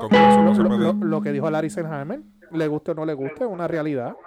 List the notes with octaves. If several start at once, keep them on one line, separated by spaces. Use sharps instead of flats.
G#3 B4 G#5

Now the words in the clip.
Congreso. Lo, No se lo- puede. lo- lo que dijo Larry Selhammer, le guste o no le guste, es una realidad.